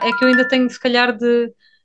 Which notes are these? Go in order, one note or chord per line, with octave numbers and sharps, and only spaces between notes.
B5
F6
F6
A6